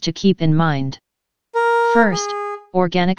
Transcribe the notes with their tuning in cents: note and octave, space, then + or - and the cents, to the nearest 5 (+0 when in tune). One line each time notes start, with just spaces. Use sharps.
A#4 +5
G#4 -20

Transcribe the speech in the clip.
to keep in mind. First, organic